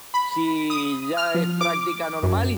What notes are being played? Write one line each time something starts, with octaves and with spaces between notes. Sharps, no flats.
B5
D#6
F6
F3
D6
F#2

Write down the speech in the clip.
si ya es práctica normal y